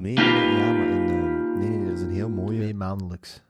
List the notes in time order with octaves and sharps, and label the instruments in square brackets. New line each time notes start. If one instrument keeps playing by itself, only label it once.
[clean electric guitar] A#3 D#4 F4 G4 B4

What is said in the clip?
Nee, nee, nee, ja, maar een, ehm, nee, nee, er is een heel mooie... Twee maandelijks.